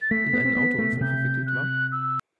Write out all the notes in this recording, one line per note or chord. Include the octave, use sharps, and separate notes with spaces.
A6
A3 B6
B3
C4
B3
A3
B2
C3 G6
F#6
E6